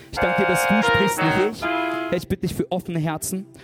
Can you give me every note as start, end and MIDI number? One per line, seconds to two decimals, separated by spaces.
0.16 0.79 70
0.16 0.79 72
0.16 0.79 74
0.16 0.79 77
0.16 0.79 78
0.16 0.79 80
0.82 1.10 52
0.82 1.10 53
0.82 1.10 65
0.82 1.10 70
1.17 1.44 51
1.17 1.44 54
1.62 2.14 64
1.62 2.14 65
1.62 2.14 68